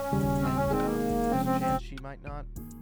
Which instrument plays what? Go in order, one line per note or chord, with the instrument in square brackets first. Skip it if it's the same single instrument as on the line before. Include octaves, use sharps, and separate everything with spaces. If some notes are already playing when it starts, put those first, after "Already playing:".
Already playing: [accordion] C#4
[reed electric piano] D#2 C#3 G3
[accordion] C4
C#4
[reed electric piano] D#3 G#3 D#4 G#4 [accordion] C4
[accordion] A#3
[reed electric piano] C3 F3 G#3 C#4 [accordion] C4
[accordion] C4
C4